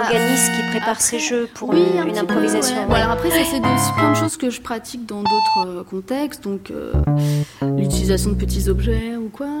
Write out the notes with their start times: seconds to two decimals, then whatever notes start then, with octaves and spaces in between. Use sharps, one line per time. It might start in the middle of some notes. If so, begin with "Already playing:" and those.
0.13 F3 A#3 F#5 A#5
1.72 F3
2.29 B2 G#3 B3 G#6
2.88 G#1 D2 E3 A5
3.31 E4
3.64 G#2 C#3 C6
3.97 A2 G#4 E5 C7
5.26 A5
6.94 D2
7.07 D3
7.61 C#3
7.93 B1